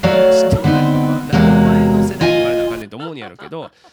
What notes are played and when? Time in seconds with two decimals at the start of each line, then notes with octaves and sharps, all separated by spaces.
0.03 F#3 A3 F#4 C#5 D5 F5
0.64 D3 B3 C4 D#4
1.33 E2 C3 F#3 G#3 A#3
2.21 F4 D#5 G#5